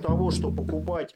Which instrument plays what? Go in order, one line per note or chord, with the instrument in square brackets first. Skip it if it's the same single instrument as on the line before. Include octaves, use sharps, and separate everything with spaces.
[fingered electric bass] E2 C#3 F3 A3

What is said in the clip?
того, что покупать